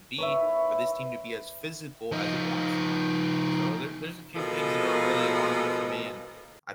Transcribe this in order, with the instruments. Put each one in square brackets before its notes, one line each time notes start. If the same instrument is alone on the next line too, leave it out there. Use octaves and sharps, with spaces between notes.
[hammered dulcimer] E4 B4 C#5
[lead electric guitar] F3 D#4
[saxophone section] B2 E3 F3 G#3 A4 A#4